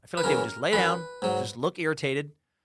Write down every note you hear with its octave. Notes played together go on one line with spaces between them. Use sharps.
B4
F#2 C#3 E3 A#4
F#2 E3 B4
G#2 F#3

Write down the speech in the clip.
I feel like they would just lay down, just look irritated,